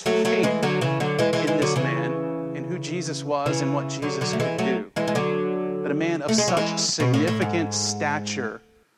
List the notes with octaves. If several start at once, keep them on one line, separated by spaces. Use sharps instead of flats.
F#3 A3
F#3 A3
E3 G#3
D3 F#3
C#3 E3
D3 F#3
E3 G#3
E3 G#3
E3 G#3
D3 F#3
C#3 E3
C#3 E3
D3 F#3
D3 F#3
A3
E3 G#3
F#3 A3
E3 G#3
G#3
D3 F#3
A3
G#3
F#3
E3 G#3
B2
A2
A2
G#2